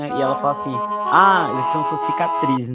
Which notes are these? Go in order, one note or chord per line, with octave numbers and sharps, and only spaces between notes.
B3
G#3
G#3
G#3
G#3
G#3
F#4
G#3
G#4
E4
G#4
G#4
E4
E4
G#4